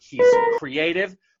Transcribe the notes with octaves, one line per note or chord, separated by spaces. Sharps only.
B4
A#4